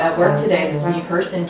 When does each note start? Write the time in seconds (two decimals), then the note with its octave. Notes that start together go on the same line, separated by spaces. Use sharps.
0.22 D3 G#3
0.53 F#3
0.68 D3
0.82 F3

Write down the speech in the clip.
at work today this new person